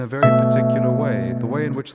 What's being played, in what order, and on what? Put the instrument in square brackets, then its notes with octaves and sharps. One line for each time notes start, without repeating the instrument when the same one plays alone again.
[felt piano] B2 A3 [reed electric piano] E5